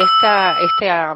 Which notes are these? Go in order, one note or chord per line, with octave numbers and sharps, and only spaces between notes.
E6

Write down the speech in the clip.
esta, este,